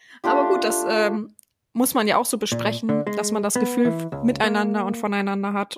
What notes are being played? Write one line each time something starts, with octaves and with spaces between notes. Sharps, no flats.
A3 D4 F4 G4
A#2
D3
G#3
B3
E3
C#2
A#3